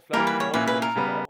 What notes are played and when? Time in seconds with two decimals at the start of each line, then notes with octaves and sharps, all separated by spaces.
0.13 E3 G3 A#3 A#4
0.27 B4
0.40 C#5
0.54 A#2 A#3 C#4 E4 B4
0.67 B4
0.82 A#4
0.95 C#3 G3 B3